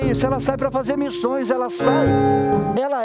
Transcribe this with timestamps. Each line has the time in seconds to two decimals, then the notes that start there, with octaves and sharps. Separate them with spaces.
0.02 G#1 A#2 C#3
0.85 F4
1.80 C#3 A3 A#4 C5
2.06 G#2 G#4 G5
2.52 D#3 G3 G#3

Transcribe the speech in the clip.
isso? Ela sai para fazer missões. Ela sai. Ela